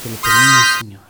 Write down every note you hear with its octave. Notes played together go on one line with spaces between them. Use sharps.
C6 D#6 F6 G6 A#6 B6